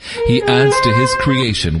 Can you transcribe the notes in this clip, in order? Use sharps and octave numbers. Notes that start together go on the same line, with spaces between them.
A#4
G#4
C5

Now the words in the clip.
He adds to his creation